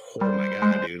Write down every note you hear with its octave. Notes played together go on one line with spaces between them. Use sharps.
G3 C5
G#3
G3